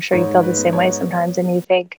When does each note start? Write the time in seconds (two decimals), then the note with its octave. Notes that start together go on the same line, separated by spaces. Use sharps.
0.13 G#2 C#5
0.43 B4
0.58 B3
0.73 C#5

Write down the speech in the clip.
sure you feel the same way sometimes, and you think,